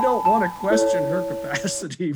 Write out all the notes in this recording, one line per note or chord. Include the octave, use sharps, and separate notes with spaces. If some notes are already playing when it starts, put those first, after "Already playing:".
Already playing: G#5 A5 B5
A5
E4 A4 C#5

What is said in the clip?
don't want to question her capacity,